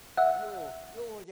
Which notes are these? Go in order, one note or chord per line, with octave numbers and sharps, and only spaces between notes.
E5 F#5